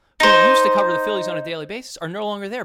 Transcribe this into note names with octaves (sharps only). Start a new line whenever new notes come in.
D#4 C5